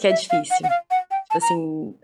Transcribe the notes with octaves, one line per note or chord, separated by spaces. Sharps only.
E5
F5
F#5
F#5
F5
F#5
G5
A5
A#5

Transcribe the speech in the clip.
que é difícil. Tipo assim,